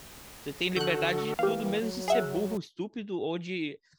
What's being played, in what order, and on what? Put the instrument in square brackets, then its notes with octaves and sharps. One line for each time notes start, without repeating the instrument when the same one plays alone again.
[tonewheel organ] D3 F#4 A4 [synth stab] F#6 G6
[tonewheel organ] E3 A#3 [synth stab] G4 F5
[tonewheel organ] F#3
[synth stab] G#4 E5 F#5